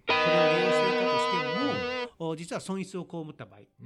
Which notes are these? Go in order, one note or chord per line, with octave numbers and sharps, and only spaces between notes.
B3 A#4 D#5